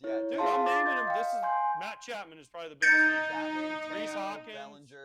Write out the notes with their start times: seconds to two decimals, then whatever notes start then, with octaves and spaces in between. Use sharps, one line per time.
0.04 E4 C#5
0.38 F4 G#4 F5 A5 C6
0.66 D6 A6
0.86 D#5 C6 G6
1.07 F5 G5
1.43 G#5 C6 G6
2.82 D#4 G6 A6 C#7